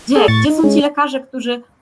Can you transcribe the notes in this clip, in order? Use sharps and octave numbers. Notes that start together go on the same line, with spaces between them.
G#4 A4
A2 C#6 A6
D#4
G#3 C#4